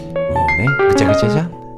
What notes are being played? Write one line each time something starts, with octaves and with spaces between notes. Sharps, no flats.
C#5
A5
C7
F6
G4
C#4
D#5
G#3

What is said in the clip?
もうねぐちゃぐちゃじゃん。